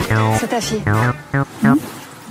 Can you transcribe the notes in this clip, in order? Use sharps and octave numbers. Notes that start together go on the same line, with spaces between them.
A2
G#2
A2
B2
C#3
C#3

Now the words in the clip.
C'est ta fille.